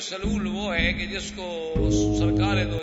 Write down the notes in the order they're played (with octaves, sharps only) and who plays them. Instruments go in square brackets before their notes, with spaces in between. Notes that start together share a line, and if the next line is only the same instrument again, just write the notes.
[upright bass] G#3 C4
G#3 B3
[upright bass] A1 [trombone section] G#2